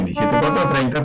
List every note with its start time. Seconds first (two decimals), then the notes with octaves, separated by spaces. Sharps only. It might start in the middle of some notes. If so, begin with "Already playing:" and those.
0.17 D4
0.33 D4
0.43 C#4